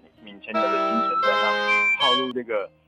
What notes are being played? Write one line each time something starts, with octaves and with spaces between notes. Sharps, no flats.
G3 E4 A#4 E6
G#3 C5 C6
D7
C#5 G7